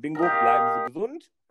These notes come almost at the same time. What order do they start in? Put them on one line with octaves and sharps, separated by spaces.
A#4 D#5 G4 F5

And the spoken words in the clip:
Bingo, bleiben Sie gesund,